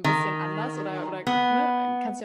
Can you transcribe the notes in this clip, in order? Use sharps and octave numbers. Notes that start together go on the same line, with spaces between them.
D#3
B3